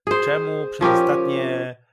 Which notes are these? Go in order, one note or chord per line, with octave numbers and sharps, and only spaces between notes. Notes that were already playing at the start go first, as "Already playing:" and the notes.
G#4 C5
F3 C#4 G4 A#4